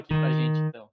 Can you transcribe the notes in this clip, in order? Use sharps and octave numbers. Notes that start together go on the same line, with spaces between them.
D#3